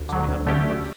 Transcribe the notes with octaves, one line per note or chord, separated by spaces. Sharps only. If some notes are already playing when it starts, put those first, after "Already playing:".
Already playing: D2
D3 F#3
D2
D3 A3 C#4 G4
D2